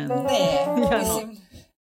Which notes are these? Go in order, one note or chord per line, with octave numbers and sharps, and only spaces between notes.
B3
C#4
C#4
C#4
D4
C#4
A3